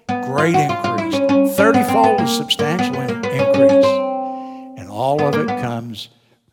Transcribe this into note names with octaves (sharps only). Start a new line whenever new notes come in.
B3
F4
F#4
F4
F4
E4
C#4
C#4
C#4
B3
C4
B3
A#3
A#3
B3
B3
A#3
B3
C#4
C#4
C#4
C4
B3
A#3
B3